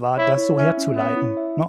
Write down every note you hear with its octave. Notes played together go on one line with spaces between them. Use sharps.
E4 C#5
E4
C#4 E5
C#4
B3 C#5
E4
E5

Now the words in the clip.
war, das so herzuleiten. Ne?